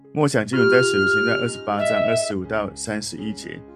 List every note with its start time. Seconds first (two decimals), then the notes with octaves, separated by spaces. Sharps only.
0.53 F4 G4 F6
1.79 D#5 E5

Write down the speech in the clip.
默想经文在使徒行传二十八章二十五到三十一节，